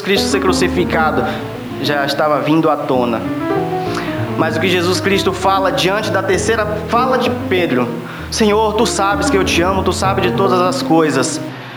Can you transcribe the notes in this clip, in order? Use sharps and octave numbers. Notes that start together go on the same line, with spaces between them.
E1 B3
C#4
D#2 C4
C4
A1 A#3
A#3
A3
A1 A#3
A3
A1 A3
B3
A1 F4
D#4
D3
D3
D3
F#2
C#3 D4
E4
G4
E3 F#4
F#4
A#1 F4
D#4
A#2
A3
G#1 A#3
C#4
G#1 D4
D#4
D2 E4
F4
D2 F#4
C#4
E3
A2
E1
E3
D3 A#3
A#3
G1 B3
C4
E3 B3
A#3
E3
D#2
D#2
D3 F4
E4
D#2 D4
C#4
F1
F1
B2
A#3
B2
B3
E3 C4
C4
E3 C#4
E4
D#4
D4
D#4